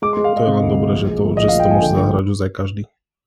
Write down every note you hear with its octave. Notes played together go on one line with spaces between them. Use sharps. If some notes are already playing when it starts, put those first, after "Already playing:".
G#3 D6
C6
G#3
F5
G#3 D#5
C3
D2
G#3
A#1
G#3
A#1
A#1 D#5
F5
A#2
G5
A#1 G#5
D3 G5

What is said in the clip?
to je len dobré, že, to, že si to môže zahrať už aj každý.